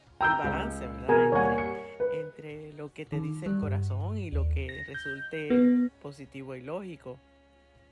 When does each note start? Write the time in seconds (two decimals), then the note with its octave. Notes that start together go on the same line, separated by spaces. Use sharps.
0.21 G5 A#5 E6 G6
0.44 C#2
1.09 B2 G#4 A#4 G#5
1.32 D#2 G3 C#5 F#5 G#5
1.58 C#7
2.00 B4
3.12 D#3
3.46 G3
3.62 G2
4.32 D#2
4.69 A#6
4.94 G6
5.50 B3